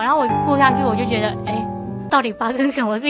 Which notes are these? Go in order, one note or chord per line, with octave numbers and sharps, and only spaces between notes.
A5
G2 D3 G3 G#5
G#5
G2 D3 G3 G5
A#2 G3
A#2 G3 G#5
B2 G3